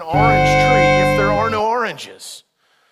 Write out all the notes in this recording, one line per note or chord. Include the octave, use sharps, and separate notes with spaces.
G1 D3 C5 F#5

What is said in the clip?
orange tree if there are no oranges.